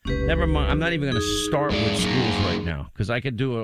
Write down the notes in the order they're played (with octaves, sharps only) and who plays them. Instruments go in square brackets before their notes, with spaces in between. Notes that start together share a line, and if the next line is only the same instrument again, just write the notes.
[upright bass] F1 C#2 [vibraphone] C#4 G4 B4
[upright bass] F3
[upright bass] F#2 [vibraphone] D#4 G#4
[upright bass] E2 [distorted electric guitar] G#2 D5
[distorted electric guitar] F#2 A#3 [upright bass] A2